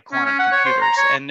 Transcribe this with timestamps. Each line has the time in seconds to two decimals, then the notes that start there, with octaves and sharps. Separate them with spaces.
0.12 C#4
0.26 C#4
0.39 F#5
0.52 C#5
0.65 C5
0.81 A#5
0.97 C#5